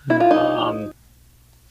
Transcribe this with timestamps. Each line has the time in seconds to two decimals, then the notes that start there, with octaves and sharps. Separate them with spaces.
0.10 E4
0.20 F4
0.31 D#4